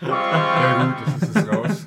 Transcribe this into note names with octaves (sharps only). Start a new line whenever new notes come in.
G3 G#3 C4 F4 C#6